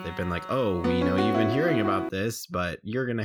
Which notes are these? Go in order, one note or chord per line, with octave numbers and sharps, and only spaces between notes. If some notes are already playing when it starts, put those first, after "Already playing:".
Already playing: F#3
B3
C#4
F#4
E4
E4
E4
F#4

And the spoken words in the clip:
They've been like, "Oh, we know you've been hearing about this, but you're going to